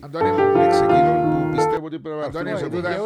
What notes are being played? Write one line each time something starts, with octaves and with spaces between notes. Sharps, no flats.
G2 A4
G4
F3 F4
G4
D#2 F4
D#3
A4